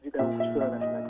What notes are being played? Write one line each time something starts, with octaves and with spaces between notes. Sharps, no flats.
A#2 E5
E5
E5
D#5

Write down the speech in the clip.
videók, hogy felvesznek